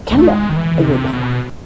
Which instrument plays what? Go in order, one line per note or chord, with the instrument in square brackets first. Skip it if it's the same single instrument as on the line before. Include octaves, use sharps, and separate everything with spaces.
[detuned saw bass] A3
G#3
D#3
E3
C#3
C3
B2